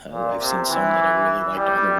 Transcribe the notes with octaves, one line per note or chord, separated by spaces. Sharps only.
A#2
C3
E3
G3